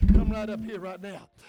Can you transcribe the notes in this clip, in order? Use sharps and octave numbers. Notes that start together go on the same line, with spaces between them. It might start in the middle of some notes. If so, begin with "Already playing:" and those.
G3
G#3
A3
C4
A3